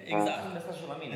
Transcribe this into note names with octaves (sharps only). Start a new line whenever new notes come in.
G#2